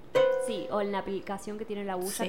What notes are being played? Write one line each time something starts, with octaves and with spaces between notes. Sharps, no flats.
B4 C5 F#5